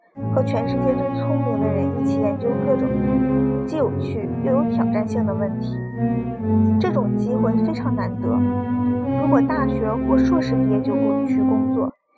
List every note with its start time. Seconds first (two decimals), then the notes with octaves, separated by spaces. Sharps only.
0.19 A1 G2 C#4
0.64 B1 B2
1.08 A#1 A#2
1.52 F#1 F#2 C#3
1.97 A1 G2 C#4
2.41 G#1 F#2 C#3 C4
2.86 C#2 B2
3.30 C#2 C#3
3.75 G1 F#2 C#3
4.19 F#1 E2 B2 A#3
4.64 A#1 G#2
5.08 A1 G2 A3
5.53 B1 B2
5.97 C2 B2 A#3
6.41 G1 G2 A3
6.86 C2 B2 G#3
7.31 A#1 A#2 A3
7.75 A#1 A2 B3
8.20 G#1 G2 B3
8.64 A1 G2
9.09 C2 B2 C#4
9.53 D2 C#3 C4
9.98 D2 C3
10.42 C2 C3
10.87 A1 A2 C#4
11.31 A1 G2 C4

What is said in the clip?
和全世界最聪明的人一起研究各种既有趣又有挑战性的问题。这种机会非常难得。如果大学或硕士毕业就过去工作，